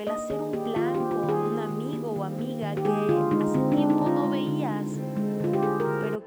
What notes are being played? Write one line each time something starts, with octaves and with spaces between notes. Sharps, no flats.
A#3 D#5
D#3 G#4
A#3 G4
D#3 F4
G4
A#3
F4
D#3
G#4
A#3
D#3
A#3
D#3
A#3
D#3
G4
G#3 G#4
D3 F4
G#3 D#4
D3 C4
D4
G#3
D#4
D3
F4
G#3
D3
G#3
D3
G#3
D3 F4
G4
G#3 G#4
A#4
D3